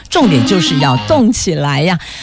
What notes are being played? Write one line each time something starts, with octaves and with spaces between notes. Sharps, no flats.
C4 D4
D#4
C4
A#5
G#2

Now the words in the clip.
重点就是要动起来呀！